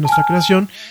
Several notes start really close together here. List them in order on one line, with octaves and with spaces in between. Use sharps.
A5 G#5 F6